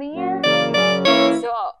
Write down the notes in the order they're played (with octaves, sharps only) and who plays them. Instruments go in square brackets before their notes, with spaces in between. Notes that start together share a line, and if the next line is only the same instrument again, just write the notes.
[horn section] A#2 F#3 C#4 F#4
[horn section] F#2 C#3 E3 A#3 [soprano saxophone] D5
[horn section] F#2 C#3 F#3 C#4 [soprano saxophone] D5
[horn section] E3 A#3 C#4 E4 [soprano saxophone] C#5